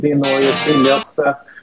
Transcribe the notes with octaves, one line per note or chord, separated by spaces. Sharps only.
G3
F2 D3
A#3
D5
A3